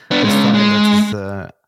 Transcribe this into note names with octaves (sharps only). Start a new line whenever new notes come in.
B3 D4
G#3 C#4
G#3